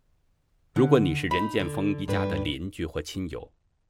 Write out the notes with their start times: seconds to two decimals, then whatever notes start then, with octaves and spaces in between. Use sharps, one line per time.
0.76 D3
1.31 D#4 B5
1.59 D3
2.08 G2 D4 B4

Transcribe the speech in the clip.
如果你是任建峰一家的邻居或亲友，